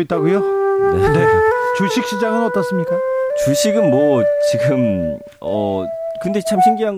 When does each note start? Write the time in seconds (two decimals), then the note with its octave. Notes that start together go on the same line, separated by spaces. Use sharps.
0.12 A4
0.18 G4
1.07 A4
1.51 B4
1.90 A4
1.97 B4
2.86 C5
3.30 D5
5.44 D5
5.54 E5
6.44 E5
6.56 F#5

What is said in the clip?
있다고요? 네. 네. 주식 시장은 어떻습니까? 주식은 뭐 지금 어 근데 참 신기한